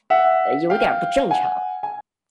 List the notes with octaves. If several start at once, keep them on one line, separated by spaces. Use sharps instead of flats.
E5 F#5
F5 G5
F#5 G#5
G#5